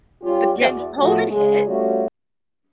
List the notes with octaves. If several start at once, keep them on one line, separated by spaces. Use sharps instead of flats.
G3 C#4 F4 G4
E2 F#4 D5
A2 F3 A3 B3 F#4
C#3 G#3 G#4
G3 A3 C#4 F4 F#4